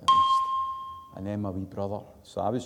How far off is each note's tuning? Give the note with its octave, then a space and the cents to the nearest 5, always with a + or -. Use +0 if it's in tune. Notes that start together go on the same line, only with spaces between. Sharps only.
C6 +25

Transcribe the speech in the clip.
at least. And then my wee brother, so I was